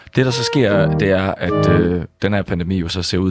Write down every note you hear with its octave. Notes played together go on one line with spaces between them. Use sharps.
A#4
D#2 D#3 G3 A#3
G#2 D#3 G#3 D5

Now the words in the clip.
Det, der så sker, det er, at øh, den her pandemi jo så ser ud